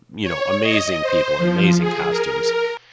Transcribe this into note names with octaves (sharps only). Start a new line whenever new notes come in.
C#5
D#5
C5
F3
G#4
A#4
A#4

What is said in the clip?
you know amazing people, amazing costumes,